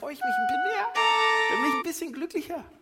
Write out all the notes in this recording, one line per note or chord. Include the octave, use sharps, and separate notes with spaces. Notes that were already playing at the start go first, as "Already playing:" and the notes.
F#5
A4 A#5 D6